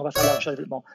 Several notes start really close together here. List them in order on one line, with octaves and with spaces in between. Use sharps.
C#5 F#5 D5 E5